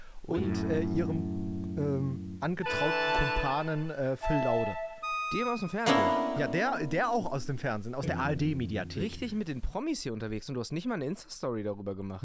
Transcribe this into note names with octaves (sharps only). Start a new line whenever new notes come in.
F#2 A2
D3 E3 B4 A5
E5 A5
D#6
A#3 B3 C#4 D4 E4 A#4
F2 D3 E3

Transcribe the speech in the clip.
Ui. und äh, ihrem ähm, angetrauten Kumpanen äh, Phil Laude. Dem aus dem Fernsehen. Ja, der, der auch aus dem Fernsehen, aus der ARD-Mediathek. Richtig mit den Promis hier unterwegs und du hast nicht mal eine Insta-Story darüber gemacht.